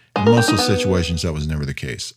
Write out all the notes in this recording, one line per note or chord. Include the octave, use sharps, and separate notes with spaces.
G#3
A#4
G4
D#4
B3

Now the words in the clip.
In most of those situations, that was never the case.